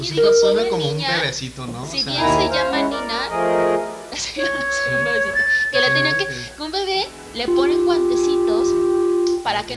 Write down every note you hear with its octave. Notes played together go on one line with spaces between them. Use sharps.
A#4
D#2 D#3 E4 G#5 A#5
C5 F5
G#3 C#4 E4 F#5
A#4 D5
F3 A3 G#4 A#4 D#5
C#5
A6
C#5
F4 G4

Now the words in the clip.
Pues digo, suena pobre como niña. un bebecito, ¿no? O Si sea, bien se llama Nina, un bebecito, que le sí, tenían ¿no? que, que un bebé le ponen guantecitos para que